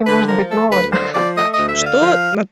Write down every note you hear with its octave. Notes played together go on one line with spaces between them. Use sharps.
D3 B4
F3 A#4
A3 A4
D2 B4
D3 C5
F3 D5
A3 D#5
D#5
D2
E5
D3
F5
F3